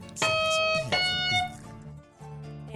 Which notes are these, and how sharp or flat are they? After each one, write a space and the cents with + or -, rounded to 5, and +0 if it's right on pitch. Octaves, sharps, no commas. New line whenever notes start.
D#5 +40
F#5 -25